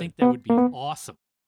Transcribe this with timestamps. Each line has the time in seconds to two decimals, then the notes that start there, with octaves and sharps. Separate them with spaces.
0.22 B3
0.50 A#3
0.58 B3